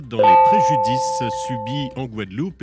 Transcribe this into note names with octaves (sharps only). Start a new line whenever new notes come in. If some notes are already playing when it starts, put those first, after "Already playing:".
C5 A5